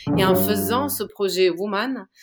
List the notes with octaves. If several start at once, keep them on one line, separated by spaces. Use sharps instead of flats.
D3
E2
C3
F#3
G2